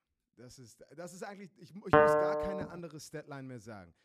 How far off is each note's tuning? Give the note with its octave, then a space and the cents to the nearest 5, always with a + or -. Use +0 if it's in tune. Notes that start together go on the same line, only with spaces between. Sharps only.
D3 +45